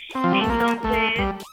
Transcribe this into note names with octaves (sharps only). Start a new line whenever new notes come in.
C4
F3
G3
A3
A#3
A3
G3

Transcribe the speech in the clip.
Entonces,